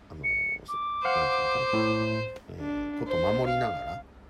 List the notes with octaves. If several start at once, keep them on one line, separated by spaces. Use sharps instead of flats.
C#7
D6
C5 F5 F#5
A2 E4
D4
C5
F5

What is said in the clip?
のなんていうのかな、えーことを守りながら